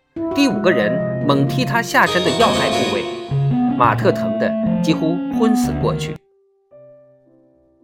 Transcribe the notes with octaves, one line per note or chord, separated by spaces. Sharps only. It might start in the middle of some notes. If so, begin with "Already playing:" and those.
E4
F#4
G#3
D#5
F3
C3
A#3
C#3
F4
F#3
D#4 G#4 A#4
E2 F#4 A5
G#3 A#3 C4 F#4 G#4 D#5
A3 C4 F4 C#5 D#5 F#5
F4 F#4 A#4 B4 C#5
C#3
B3
C#4
A#2
A3
F3
C#4
B3
D2
D#3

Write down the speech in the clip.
第五个人猛踢他下身的要害部位，马特疼得几乎昏死过去。